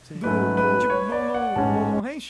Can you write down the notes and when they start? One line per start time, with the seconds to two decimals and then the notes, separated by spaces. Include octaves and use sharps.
0.24 G#2 F#3 A3 C#4 B4
0.57 B4
0.90 C#5
1.12 D5
1.34 F#5
1.56 A1 G#2 G#3 C#4 A5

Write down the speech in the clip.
sim. Do, do Tipo- Lon Lon Lon Ranch.